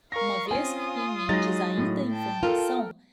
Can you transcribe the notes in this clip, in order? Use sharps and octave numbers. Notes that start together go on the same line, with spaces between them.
A#4 F5 C#6 A#6
C4 C#4 F4 G#5 D#6
F#3 G#3 D#4 A6 A#6
A2
G5 A5
F4 A4 A#4